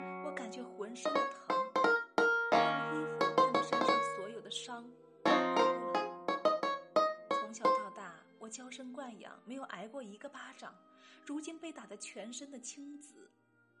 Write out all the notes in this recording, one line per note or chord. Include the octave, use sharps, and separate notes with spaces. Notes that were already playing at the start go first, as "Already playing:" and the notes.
Already playing: F#3 C#4
D#5
C#5
C5
C5
A#4
A#4
D#3 A#3 C#4
C#5
C5
C#5
C#5
C5
C#5
F3 C4 D#4 C#5
A#4
C5
G#4
C#5
D#5
C#5
D#5
C#5
C5